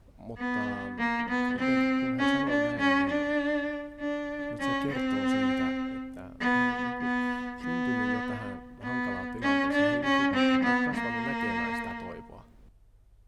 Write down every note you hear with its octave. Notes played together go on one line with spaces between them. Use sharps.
B3
A#3
B3
C4
C#4
D4
C#4
D4
D4
C#4
C4
B3
B3
B3
B3
C#4
D4
C#4
C4
B3
A#3